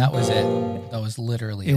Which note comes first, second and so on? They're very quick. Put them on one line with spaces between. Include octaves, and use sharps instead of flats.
F3 G2 A#2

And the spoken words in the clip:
that was it. That was literally it.